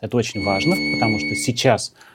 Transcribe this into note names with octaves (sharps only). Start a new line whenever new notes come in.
D2 C#7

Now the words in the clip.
Это очень важно, потому что сейчас